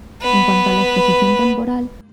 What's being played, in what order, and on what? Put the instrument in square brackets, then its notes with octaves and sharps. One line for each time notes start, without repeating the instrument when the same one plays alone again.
[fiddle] B3 B4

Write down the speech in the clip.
En cuanto a la exposición temporal,